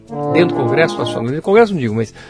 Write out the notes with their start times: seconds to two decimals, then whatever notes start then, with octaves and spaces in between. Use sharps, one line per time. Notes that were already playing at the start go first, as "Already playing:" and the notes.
0.09 D3 A#3
0.26 A#2 C4
0.35 D4
0.43 A#2 C4
0.53 A#3 D4
0.62 G#3
0.69 A#3
0.79 G#3 C4
0.97 A#2 A#3 D4